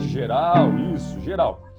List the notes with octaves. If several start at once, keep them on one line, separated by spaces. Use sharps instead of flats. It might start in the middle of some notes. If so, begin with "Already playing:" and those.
Already playing: D3 F#3 D4
D3 F#3 B3 D4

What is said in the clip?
Geral, isso, geral.